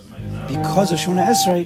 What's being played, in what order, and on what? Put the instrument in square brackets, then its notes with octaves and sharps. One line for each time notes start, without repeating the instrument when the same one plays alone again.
[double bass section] G#1
[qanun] D#3
[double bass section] B2 [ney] G5